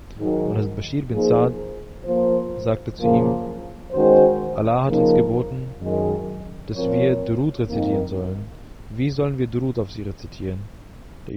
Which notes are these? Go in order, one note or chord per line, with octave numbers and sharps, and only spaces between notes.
G#2 D#3 F#3
F3 A#3 D#4 G#4 C5
F3 A#3 F4 C5
F#2 C#3 F3 A#3
D#3 G#3 C#4 F#4 C5
C#3 F3 A#3 D#4 A#4
F#2 D#3 G#3
F3 C4 F4 A#4 C#5
F2 D#3 A#3